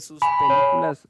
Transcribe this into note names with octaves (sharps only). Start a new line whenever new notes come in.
G#5 B5
C#5